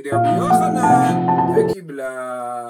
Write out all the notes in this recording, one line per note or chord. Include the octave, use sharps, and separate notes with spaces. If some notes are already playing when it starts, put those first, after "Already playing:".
A#2 F5
F3
A3 F#5
D#4
A5
C3 F#5
F3
C4 A5
A5
F4
A4